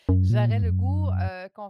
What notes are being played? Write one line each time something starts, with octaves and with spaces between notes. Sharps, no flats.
F#2
A#2
G#2
F2
F#2